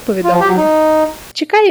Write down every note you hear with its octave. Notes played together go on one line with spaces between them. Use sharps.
F4
F3
G4
F#3
D#4